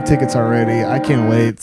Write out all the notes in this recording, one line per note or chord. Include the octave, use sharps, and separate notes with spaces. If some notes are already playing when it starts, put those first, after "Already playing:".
Already playing: G#2 D#3 A#3 C4
D4
D#3
A#3
G3
D#3
G#2 D#4
C4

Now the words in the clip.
tickets already. I can't wait.